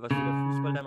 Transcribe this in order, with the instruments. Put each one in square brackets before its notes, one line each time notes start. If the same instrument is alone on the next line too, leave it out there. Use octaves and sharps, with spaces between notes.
[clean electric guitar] C#3